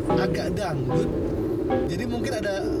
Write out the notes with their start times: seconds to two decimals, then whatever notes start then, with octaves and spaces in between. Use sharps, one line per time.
0.09 D#3 F#3 C4 F#4 B4
0.89 D#3 F#3 B3 E4 B4
1.70 B3 F#4 C5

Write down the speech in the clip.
agak dangdut jadi mungkin ada